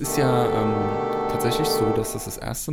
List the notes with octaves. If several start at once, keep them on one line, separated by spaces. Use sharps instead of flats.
B2 D3 D#3 A3 G4 A4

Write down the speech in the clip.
ist ja ähm, tatsächlich so, dass das das erste